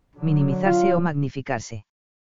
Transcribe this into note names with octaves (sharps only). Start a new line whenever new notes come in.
D3 F#3
F4